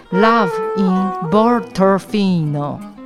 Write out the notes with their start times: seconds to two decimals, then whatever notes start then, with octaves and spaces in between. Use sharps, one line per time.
0.13 A#4
0.51 A4
0.88 F#4
1.25 A#4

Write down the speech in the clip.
《Love in Portofino》，